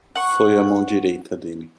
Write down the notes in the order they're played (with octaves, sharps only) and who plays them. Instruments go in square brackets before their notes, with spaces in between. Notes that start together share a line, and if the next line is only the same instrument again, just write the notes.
[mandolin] F#5 C#6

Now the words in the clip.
Foi a mão direita dele.